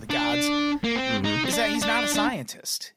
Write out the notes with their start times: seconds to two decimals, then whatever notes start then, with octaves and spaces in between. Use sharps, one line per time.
0.10 D4
0.84 A#3
0.96 C4
1.24 D#4
1.45 C4
1.53 D4
1.82 D4
2.15 D4